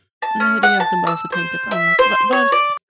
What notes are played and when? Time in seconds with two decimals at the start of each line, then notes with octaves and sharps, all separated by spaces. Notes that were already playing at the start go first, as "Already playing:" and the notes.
0.22 A5
0.40 C#4
0.63 F#5
0.80 A5
1.07 E6
1.32 C5
1.71 E5
1.99 C5
2.33 C#5
2.52 D5